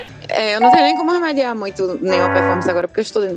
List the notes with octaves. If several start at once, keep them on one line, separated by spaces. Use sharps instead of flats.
F#5 A#5
G2 C#4 B4